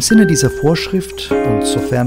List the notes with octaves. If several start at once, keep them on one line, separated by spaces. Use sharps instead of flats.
G4 G6
C#4 D#4 F4 G#4